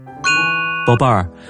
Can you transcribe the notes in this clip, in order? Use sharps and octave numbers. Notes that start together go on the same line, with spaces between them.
C#6 F#6 D#7 F7